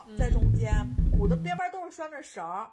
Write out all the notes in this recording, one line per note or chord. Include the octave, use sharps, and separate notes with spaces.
C3
B2
A2
B2
B2
D3
C3
D3
E3